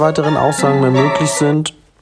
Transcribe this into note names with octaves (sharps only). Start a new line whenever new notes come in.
C#5
G#5 A#5 F6 A6
F#3 C4 A5 B6
C#5 E5 A5 A#5 D6 B6
B4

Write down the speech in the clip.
weiteren Aussagen mehr möglich sind,